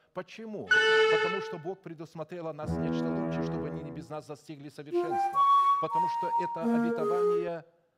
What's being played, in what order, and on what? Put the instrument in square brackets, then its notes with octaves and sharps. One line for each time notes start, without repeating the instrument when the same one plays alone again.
[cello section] A4 [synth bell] F#6 F#7
[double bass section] E2
[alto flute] F4
G5
C#6
A#5
A#3
G#4